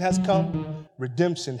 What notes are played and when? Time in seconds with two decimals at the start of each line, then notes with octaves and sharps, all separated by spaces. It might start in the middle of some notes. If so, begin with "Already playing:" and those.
0.11 F#3
0.33 E3
0.54 D#3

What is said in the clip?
has come, redemption